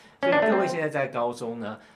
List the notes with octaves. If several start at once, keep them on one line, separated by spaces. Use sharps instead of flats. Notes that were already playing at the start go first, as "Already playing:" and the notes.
C#4
D4
A3
C4